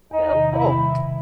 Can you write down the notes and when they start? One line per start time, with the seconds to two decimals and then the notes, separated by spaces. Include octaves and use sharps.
0.11 E2 D#4
0.32 C3 D#3
0.51 C3 E4
0.72 D#3 G3
0.92 B2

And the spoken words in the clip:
Eu, pô,